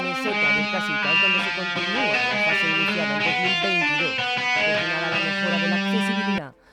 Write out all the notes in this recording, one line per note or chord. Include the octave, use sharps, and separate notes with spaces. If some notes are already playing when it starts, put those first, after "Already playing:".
Already playing: C4
G#3
G3
F3
F3
G#3
B3
G#3
G3
G#3
G#3
B3
F4
F4
D4
C4
B3
B3
G#3
F3
G3